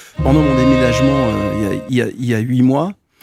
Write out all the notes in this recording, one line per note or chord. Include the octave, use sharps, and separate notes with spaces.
C#2 D#3 D#4 C5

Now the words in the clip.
pendant mon déménagement il y a- huit mois.